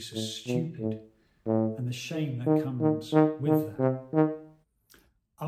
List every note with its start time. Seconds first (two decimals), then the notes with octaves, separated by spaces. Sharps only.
0.14 A2
0.47 B2
0.80 A2
1.46 A2
2.13 D#3
2.46 D#3
2.80 D#3
3.13 D#3
3.47 D#3
3.79 C3
4.13 D#3